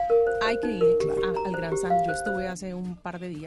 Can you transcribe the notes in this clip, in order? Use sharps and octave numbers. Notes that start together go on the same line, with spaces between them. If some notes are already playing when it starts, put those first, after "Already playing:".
Already playing: F5
A#4
C5
C5
D#4
A#4
G4
G4
A#5
C5
G4
F5
C5
C5